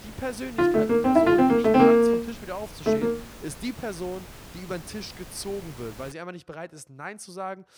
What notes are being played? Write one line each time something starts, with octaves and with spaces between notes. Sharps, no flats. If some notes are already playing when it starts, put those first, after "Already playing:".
F4
A3
A#3
C4
E4
F4
C4
A#3
A3
C4
A#3
A3
A#3